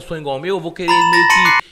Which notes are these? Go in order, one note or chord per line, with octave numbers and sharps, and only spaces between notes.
A#5 B5 A6 F#7
E7
A6 A#6 E7
A5 C6 A#6 C#7 D#7 F#7
D6 F#6 C7 C#7